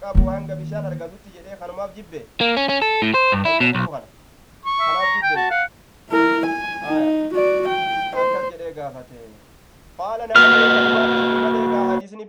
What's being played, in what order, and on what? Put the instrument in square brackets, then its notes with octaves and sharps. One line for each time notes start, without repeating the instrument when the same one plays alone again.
[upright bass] D#3 A#3
[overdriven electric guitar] A#3
C#4
C#4
A4
A2
C5
G2
E4
B2
B1
[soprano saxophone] C#6
[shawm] E5
A#5
G5
[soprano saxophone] F#4 [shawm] A5
[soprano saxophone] F5 [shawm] F#5
[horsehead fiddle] E4 A#4
G#5
D#4
F#4 D5
G5
C5
[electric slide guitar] A#3 F#4 B4 [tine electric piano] F6